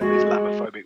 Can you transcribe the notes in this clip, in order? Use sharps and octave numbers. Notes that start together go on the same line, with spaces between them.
G#3 F#4